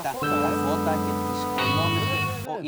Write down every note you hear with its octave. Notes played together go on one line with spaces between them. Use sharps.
F#2 D3 G#3 B3 E6 G6
G#1 F#2 F#4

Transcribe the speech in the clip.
τα φώτα, ε. φώτα και τις κολόνες Ναι, και, ναι, ναι.